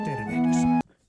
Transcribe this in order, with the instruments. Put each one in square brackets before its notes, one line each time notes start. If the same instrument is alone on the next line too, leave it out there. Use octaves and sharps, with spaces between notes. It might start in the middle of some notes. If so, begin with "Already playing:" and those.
Already playing: [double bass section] G#3 [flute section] A5
[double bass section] E3 B3 [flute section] F#5
[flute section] G#5
F#5
G#5